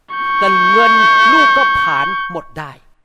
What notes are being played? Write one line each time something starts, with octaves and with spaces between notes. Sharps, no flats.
C#6 G6